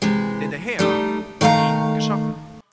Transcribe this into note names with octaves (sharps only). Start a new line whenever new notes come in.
C3 E3 G#3
G3 A3 D#4
D#3 A3 F5 G5 A#5